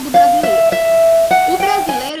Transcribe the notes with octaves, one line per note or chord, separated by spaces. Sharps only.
F5
E5
E5
F#5
G5
G#5